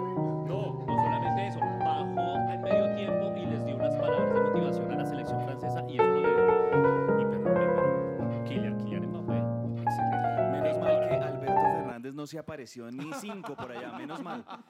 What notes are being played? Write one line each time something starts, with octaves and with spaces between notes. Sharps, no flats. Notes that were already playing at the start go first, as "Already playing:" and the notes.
Already playing: C3 F#3 B5
D#3
C3
A#2 A#5
A5
A#5
A#2 G5
F#3 G#5
G5
F#3
F5
A#2 G5
D5
G#3 D#5
F3 D5
A#2
D3 D#5
D5
B4
G#3 C5
A#4
B4
F3
D3
B2
B2
F#3 A4
A#4
F#3 A#4
A4
C#3 A#4
B4
A#4
G#3 A#4
F3 C#5
C5
B4
C#3 C5
A#2
G#3
F3
A#2
A#2
G#5
A#2 G5
F#5
F5
F#3 E5
D#5
F#3
D#5
C3 E5
G3 G5
A5
G#5